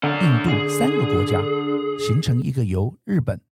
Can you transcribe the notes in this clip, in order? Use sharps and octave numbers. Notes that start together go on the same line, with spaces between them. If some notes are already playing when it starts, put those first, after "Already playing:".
D3 C#4 F#5
G#4